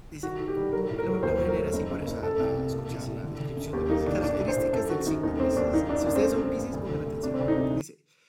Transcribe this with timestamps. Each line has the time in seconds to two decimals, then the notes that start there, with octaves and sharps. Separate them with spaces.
0.23 D#3 F#4
0.40 D#3
0.48 G4
0.57 G3
0.73 F#3 A#4
0.90 A2
0.98 A#4
1.07 F#3
1.13 A#4
1.23 D#2 C5
1.40 F#3
1.48 A#4
1.56 A3
1.73 F#1
1.90 F#1
2.07 F#1
2.23 A3 A4
2.40 C2
2.57 C3
2.73 A#3
2.90 A#1
3.06 A2
3.23 D3
3.40 D3
3.57 F#2
3.73 D#2 G4
3.90 A#3 D#4
4.07 D3 D4
4.23 A#1 D4
4.40 A#1
4.48 C5
4.56 A2
4.73 F#2 A4
4.90 D#3 F#4
5.06 F#2 D#4
5.23 D#2 D#4
5.40 A3 C4
5.56 D#2 D4
5.73 A#3 D#4
5.89 F#2 D4
6.06 F#2 D4
6.16 C4
6.23 A3
6.34 C4
6.39 A3
6.56 G2
6.73 D2
6.89 D3
7.06 A3
7.23 C3 D4
7.34 C4
7.40 D2 D4
7.48 D#4
7.57 C3